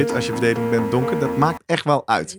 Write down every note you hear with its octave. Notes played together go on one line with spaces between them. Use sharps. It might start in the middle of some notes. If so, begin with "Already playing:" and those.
Already playing: A#3
F2
F2
A#3
F2
A#3
F2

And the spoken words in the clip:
wit. Als je verdediging bent, donker. Dat maakt echt wel uit.